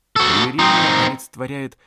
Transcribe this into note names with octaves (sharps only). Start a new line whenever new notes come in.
F#4 A4
C4 D#4